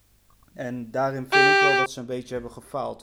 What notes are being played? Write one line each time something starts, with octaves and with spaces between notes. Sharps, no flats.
G4